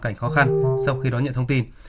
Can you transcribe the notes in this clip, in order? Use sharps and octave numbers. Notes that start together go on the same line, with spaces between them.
D#3
G4
C3
C3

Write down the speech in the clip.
cảnh khó khăn sau khi đón nhận thông tin.